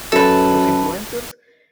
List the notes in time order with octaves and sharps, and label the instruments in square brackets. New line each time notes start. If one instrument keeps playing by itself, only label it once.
[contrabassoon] F#2 [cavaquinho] A4 B4